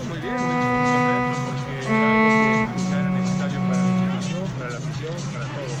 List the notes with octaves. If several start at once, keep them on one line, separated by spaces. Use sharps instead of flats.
B3
A3
F#3
F#3